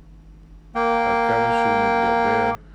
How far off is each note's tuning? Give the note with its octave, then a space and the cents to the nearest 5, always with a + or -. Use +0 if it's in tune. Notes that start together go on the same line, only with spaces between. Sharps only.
A#3 +0 G5 -15